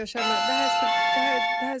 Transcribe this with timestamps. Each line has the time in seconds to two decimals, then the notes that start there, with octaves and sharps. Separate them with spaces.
0.17 F5 A5 E6 F#6
0.86 C#6 A6